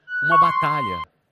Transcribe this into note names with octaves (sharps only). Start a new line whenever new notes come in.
F#6
F#6
C#6
C6